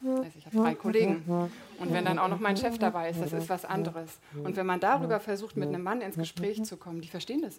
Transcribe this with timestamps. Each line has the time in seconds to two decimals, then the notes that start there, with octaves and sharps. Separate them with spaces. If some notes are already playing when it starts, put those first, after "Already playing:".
0.02 C4
0.53 A3
0.63 A#3
0.84 A3
0.99 F3
1.04 G3
1.25 F3
1.86 E3
2.03 D3
2.07 E3
2.27 F3
2.47 G3
2.59 C4
2.68 A#3
2.78 A3
3.09 F3
3.16 E3
3.24 D3
3.30 E3
3.70 E3
4.31 D3
4.93 E3
5.54 D3
6.15 E3
6.36 F3
6.56 A3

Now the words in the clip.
also ich habe drei Kollegen, und wenn dann auch noch mein Chef dabei ist, das ist was anderes. Und wenn man darüber versucht, mit einem Mann ins Gespräch zu kommen, die verstehen das